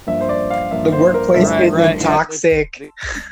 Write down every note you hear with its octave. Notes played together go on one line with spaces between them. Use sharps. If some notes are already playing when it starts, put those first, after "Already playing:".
G2 F3 A#3 E5
C5
D5
F5
G2 F3 A#3 E5
C5
A#4
G2 D3 F3 A3 E5
D3 F3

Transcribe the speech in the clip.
The workplace Right, isn't right, yeah, toxic.